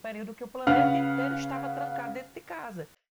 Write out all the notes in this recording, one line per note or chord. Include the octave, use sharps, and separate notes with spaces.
C#3 B4 F5 F#5 F6